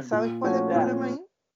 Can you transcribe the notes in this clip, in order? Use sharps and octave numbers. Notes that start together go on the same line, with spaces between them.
A#2
F3 A3 C#4 F#4
A#2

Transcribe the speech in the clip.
¿Y sabes cuál es el O sea- problema ahí?